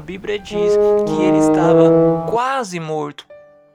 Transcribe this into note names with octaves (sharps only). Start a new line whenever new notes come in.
G#3
D#3
E3